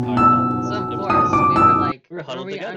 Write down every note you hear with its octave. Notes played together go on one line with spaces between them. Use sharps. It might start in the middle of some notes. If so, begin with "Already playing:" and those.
Already playing: B2 B3
E6
D#6
D6
E6